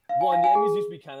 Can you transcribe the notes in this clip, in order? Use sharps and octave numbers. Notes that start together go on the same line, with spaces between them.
F5
G#5
F5
G#5
G#4